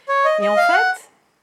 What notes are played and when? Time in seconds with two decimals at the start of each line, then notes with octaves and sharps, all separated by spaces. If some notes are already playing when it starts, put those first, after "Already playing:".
0.08 C#5
0.25 D#5
0.41 D#5
0.57 F5
0.73 F#5